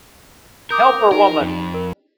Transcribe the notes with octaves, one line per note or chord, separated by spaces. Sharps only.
A#4 D6 D#6 G6
D#4 A#4
F2
A#4